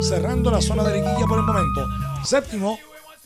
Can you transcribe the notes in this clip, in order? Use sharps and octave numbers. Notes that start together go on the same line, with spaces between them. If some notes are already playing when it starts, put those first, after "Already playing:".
Already playing: F2 D3 F#3 A4
D2 C#3 F3 G#3
D#2 D3 G3 A#4
D#5
F#5
G1 G2 E3 G#3 B5
C#6
D#6
E6
C2 A#2 G3 D#6
C#3